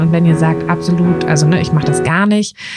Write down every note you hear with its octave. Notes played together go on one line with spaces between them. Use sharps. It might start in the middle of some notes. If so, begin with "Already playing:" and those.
Already playing: E2 C#3 E3
E2 C#3 E3
E2 C#3 E3 B3 F#4
C#3 E3 B3 F#4